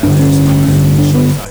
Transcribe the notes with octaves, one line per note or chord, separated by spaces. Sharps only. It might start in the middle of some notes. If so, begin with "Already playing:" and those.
G2 D3 D4
C#4
G2 D3
D4
B3